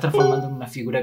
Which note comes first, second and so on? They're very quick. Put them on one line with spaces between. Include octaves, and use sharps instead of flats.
G#4 G4 F#5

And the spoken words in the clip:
transformando en una figura